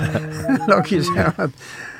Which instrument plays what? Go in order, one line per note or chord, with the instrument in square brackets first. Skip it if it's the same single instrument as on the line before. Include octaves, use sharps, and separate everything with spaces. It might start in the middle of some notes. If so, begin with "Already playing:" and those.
Already playing: [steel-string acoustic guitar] D#3
[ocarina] E5
G#5
F#5
[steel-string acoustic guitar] F3
[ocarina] C#6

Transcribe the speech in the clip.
logisevad